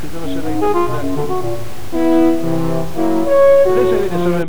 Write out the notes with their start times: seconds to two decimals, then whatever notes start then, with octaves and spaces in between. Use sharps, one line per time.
0.23 F#2
0.42 G#2
0.61 G#4
0.74 F4
0.88 B2
1.01 F#2
1.16 D3
1.28 F#4
1.42 A#2
1.93 B3 E4
2.41 C3 E3
2.95 F#3 A#3 E4
3.26 C#5
3.66 A2 F#4
4.10 F3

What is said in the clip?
כי זה מה שראית בו, זה הכל. זה שהילד ישב להם